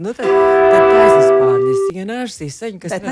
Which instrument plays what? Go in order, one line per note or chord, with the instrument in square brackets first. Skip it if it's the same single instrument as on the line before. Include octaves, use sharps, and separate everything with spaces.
[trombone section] B3 E4 [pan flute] G4